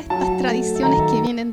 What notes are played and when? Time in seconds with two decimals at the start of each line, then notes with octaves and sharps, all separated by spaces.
0.10 F#3 A5
0.47 A3
0.83 D#3 A#5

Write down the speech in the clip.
estas tradiciones que vienen